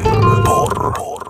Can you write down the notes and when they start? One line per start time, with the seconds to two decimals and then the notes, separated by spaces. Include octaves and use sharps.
0.05 A4
0.13 G4
0.22 F4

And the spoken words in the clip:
por